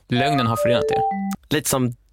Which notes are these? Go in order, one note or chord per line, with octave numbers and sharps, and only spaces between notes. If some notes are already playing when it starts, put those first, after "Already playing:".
F5
D#6
D5
A4
G5
G3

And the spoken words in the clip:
Lögnen har förenat er. Lite som